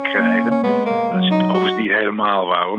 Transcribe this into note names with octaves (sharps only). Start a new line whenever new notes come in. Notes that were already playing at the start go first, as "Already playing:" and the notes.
Already playing: C#4
A#3
C#4
G#3 B3
A#3
F#3
D#4
F#4